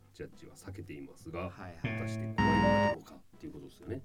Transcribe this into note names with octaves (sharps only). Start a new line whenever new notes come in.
A2
B1 G#2 A#5
D5